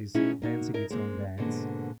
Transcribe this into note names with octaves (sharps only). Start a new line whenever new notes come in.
B2 A3 C#4 D#4 E4 G#4
A#3 D#4 F#4
D#4 E4 A#4
G#3 A#3 C4
G#2 B2 D3 A#3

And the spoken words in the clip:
is dancing its own dance.